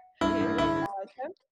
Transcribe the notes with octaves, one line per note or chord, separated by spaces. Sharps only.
G2 E4
A1
D3 E4